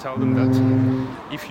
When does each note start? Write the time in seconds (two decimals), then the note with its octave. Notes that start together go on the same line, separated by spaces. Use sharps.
0.15 A2 C3